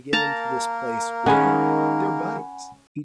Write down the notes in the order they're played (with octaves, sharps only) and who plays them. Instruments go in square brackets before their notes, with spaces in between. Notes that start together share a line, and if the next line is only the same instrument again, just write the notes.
[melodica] A#3 A#4 [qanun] A5 A#5
[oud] D#3 G#3 [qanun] C#4 [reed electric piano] F#5 G#5 B5